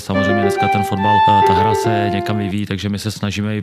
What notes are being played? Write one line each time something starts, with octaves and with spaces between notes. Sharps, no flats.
C4 D5
F4
G4
G5
A5
G4
A4
G4
F4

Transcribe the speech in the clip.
Samozřejmě dneska ten fotbal, eh, ta hra se někam vyvíjí, takže my se snažíme i